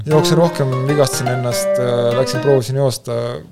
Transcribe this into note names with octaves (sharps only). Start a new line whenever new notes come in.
F3
D#4
C#5
G4
D#3
F5
G3
B3
D#4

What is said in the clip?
jooksin rohkem, vigastasin ennast, äh, läksin proovisin joosta